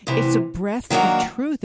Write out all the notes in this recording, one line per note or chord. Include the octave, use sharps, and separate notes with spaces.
D2 C3 E3
D#3 F#3 A#3 D4 F#4